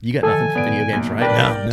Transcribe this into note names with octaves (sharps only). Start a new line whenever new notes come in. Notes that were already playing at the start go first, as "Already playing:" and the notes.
D3 D#3 F3 A4 G#5
G2 A#2 B3 D5 D7
B1 B2 A#3 B3
D4 A#4 B4 D5 G5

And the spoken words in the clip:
You got nothing for video games, right? No, no.